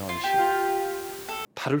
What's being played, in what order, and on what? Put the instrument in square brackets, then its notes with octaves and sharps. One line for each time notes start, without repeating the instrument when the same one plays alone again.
[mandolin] F4
G4
[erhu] F4
[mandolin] A4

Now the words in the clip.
헌신. 다를